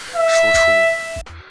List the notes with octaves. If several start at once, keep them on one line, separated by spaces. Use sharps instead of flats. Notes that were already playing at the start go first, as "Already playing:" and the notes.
E5